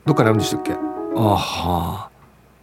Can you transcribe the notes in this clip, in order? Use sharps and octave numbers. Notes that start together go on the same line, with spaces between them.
D#4 F#4
E4 G#4
D#4 F#4
D#4 F#4
D#4 F#4
D#4 F#4
E4 G#4
C#4 E4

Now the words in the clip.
どっかにあるんでしたっけ？ああ